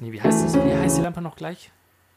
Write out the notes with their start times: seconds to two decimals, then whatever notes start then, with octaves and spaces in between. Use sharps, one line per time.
0.24 E3 A3
0.39 D2
0.54 D2 C#4
0.69 C#3
0.83 E3